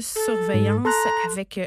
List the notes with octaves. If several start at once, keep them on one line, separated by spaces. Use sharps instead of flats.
A4
G#2
A4 A#5 C6 F#6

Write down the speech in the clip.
surveillance avec